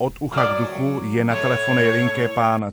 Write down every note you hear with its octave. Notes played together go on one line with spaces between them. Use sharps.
F#3 D5 F6
A2 A3 C#5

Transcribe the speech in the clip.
od ucha k duchu je na telefónnej linke pán